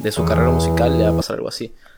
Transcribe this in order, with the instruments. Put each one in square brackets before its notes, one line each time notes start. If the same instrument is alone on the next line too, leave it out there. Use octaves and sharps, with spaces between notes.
[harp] E2